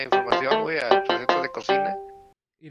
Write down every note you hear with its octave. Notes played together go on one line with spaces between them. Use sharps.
G3
F3
A3
G3
F3
F3
G3